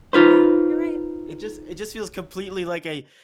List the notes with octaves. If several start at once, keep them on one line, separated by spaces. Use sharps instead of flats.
D#4 F4 B4 C5